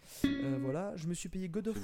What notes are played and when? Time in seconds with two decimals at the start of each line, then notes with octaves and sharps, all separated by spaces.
0.24 C#4